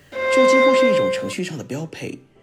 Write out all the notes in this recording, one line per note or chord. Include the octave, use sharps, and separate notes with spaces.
C5